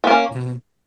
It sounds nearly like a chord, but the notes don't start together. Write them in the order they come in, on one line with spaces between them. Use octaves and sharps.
B3 A#3 C#4